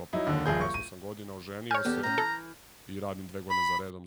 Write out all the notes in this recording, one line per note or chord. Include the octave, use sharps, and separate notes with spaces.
F#3 D#4 E4
D#2 D3
D#1 A#1 G#4 G6
C#6
D#7
C#5 G#5 F6 G6
E2 B3 G4 A4
A2 C#4 A#5
E3 A4
B5